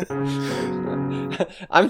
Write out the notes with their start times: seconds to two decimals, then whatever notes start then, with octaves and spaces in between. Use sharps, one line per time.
0.10 C#3
0.48 F#3 B3
0.86 C#3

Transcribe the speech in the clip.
I'm